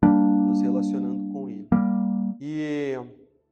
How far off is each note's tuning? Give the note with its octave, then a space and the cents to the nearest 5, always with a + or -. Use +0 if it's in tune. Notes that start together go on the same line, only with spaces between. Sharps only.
G3 +0 A#3 +0 D4 +0
G3 +0 A#3 +10